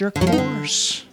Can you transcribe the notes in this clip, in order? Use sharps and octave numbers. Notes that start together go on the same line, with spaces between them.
D3
F#3
F3
D#4
D3